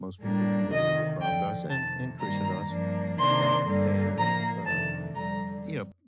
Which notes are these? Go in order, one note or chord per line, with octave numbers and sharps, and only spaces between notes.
A2 G3 A#3 D4
D2 C3 D#3 D#5
D#2 D3 F3 G5
F2 C3 D#3 A5
G2 D#3 G3 A#3 A#5
G2 F3 A#3 D4
C3 D#3 A#3 D4 C6
G2 D3 G3 A#3
A2 F3 A#3 A#5
F2 C3 D#3 A3 D4 A5
F2 D3 G3 A#5